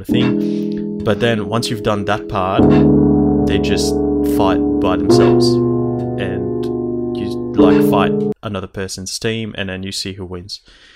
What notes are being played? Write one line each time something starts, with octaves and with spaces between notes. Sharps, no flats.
E3 G#3 D4
D2 D3 G#3 B3 E4
B2 B3 F4 G#4
D3 G#3 D4 A4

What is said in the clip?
of thing. But then once you've done that part, they just fight by themselves. And you like fight another person's team and then you see who wins.